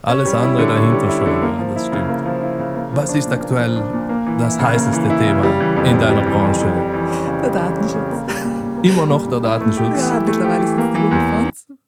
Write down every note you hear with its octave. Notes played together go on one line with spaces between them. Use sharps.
C#4
G3
E4
D3
C#4
G3
E4
D3
A#3
F3
E4
C#3
A#3
F3
E4
C#3
A#3
F3
D4
A#2
A#3
F3
D4
A#2
A#3
E3
E4
C#3
A#3
E3
E4
C#3
G3
E3
F2
F2
G3
E3
F2
F2
G3
E3
C#4
C#3
G3
E3
C#4
C#3
A#3
G3
A#2
A#2
A#3
G3
A#2
A#2
E4
A3
G4
E3
E4
A3
G4
E3
A#3
E3
E2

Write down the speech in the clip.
Alles andere dahinter schon, ja, das stimmt. Was ist aktuell das heißeste Thema in deiner Branche? Der Datenschutz. Immer noch der Datenschutz? Ja, mittlerweile sind es die Google Fonts.